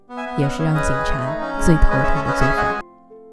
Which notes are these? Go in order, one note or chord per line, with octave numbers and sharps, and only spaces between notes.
B3
E5 G#5
B3
C#4 D#5 F#5
C#4 C#5 E5
G#4 B4 D#5
G#4
A3
D#4
C#4
G#3
G#3
C#4 B4 D#5
C#5 E5
C#4
A4 C#5
C#4 B4 D#5
G#4 C#5 E5
G#3 D#5 F#5